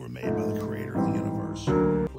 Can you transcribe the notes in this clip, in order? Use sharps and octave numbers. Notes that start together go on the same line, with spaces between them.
G#2 F3 A3
G#2 E3 G3 C4
D2 D3 F#3 A#3